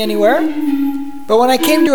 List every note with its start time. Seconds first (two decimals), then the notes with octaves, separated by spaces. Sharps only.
0.03 F4
0.11 E4
0.23 D#4
0.35 D#4
0.48 D4
0.66 C#4
1.59 E4